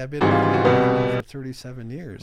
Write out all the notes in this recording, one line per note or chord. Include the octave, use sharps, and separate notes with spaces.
G#1 G#2 E3 G3 F#4
F4
F4
F#4
C2 B2 G3 B3